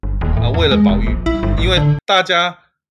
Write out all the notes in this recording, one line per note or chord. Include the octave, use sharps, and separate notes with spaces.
G1
D#1
A2
E2
G#3
E1
A#1
E4
G1
A1
D3